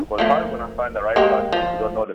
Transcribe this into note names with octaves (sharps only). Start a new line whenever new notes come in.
F3 A3 A#3
G#3 A#3 G4
F3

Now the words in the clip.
because how are you going to find the right partner if you don't know the